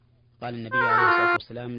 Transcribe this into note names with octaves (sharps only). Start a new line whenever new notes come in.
C5
A#4
A4
F#4
F4